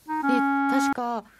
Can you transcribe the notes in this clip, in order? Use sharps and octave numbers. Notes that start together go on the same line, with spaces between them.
D#4
C#4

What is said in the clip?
で確か